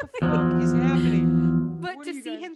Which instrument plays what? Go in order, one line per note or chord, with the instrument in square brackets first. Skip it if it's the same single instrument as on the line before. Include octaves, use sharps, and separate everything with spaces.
[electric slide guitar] E2 F3 F#3